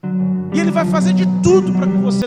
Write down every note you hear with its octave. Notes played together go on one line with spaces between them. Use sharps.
D3 F#3
F#2
F#2
D3 G3
D3 F#3
F3
F#2
F#3
B2
E2
E2
B2 G3
B2 F#3
F#3
E2 G3
C3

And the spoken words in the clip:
E ele vai fazer de tudo para que você